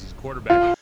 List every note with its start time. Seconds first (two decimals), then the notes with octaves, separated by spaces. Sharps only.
0.50 F4